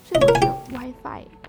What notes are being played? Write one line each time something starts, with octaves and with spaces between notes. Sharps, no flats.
D#5
C#5
A#4
G#5
G4